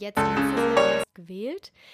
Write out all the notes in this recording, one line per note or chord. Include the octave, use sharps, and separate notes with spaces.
C#2 A4
C#3
A#3
G3 C#5